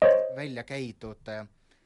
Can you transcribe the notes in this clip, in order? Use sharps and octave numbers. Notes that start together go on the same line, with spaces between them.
C5 C#5 D#5